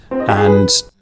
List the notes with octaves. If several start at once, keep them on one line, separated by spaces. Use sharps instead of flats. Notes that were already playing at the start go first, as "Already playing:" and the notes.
C4
D#5
G4
G#4
B4